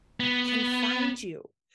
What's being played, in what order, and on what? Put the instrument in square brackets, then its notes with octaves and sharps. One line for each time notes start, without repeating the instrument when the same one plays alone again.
[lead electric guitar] B3